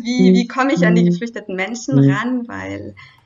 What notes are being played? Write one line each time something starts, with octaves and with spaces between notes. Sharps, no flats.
F#3
F3
C#3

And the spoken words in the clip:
Wie, wie komme ich an die geflüchteten Menschen ran? Weil